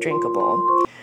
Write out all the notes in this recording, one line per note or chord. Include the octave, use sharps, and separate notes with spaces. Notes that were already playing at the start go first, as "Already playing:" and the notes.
Already playing: F4 A#4 C#5
C6
C6
F4 C5 C#6